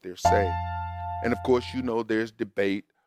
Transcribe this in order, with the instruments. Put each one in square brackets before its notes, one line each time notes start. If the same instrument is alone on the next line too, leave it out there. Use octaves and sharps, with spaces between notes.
[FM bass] F2 [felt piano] F5 A5